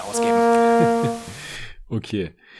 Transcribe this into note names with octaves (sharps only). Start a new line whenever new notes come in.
A#3